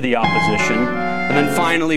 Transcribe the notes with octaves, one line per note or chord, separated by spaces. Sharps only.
F#2 E3 G#5 C6
F#3 D4
F5
C#3 A3 C4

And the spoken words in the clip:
the opposition. And then finally,